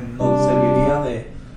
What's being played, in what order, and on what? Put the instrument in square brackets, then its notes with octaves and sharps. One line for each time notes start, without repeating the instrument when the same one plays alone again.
[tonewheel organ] C3 G3 [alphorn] D4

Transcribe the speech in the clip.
nos serviría de,